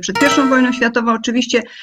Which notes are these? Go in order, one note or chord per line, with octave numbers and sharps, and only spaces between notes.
A#4
E5
G5
E5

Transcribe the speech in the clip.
Przed I wojną światową oczywiście